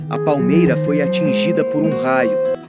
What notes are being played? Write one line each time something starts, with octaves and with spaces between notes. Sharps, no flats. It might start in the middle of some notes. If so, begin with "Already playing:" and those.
Already playing: D#3
G#4
F#3
F3
D#3 C5
F3
F#3
G#3
A#3
G#3
A#3 C5